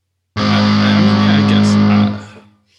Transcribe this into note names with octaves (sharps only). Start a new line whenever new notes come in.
G#2 C4